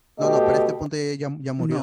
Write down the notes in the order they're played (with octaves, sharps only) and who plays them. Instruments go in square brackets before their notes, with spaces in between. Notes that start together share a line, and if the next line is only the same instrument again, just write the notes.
[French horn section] B2 A3 G4 D#5